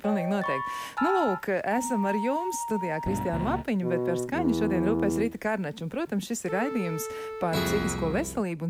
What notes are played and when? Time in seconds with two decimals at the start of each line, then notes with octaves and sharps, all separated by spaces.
0.04 C#5 D#5 G5
0.42 B5 C#6 A6
0.97 G#5 A5 B5 E6 F6 A6
1.71 A#5
3.06 A#1 G2 B2
3.33 C#2 A#2
3.83 B2
4.34 E2
6.47 A4
7.53 C2 F2 A#3 E4 F#4 G#4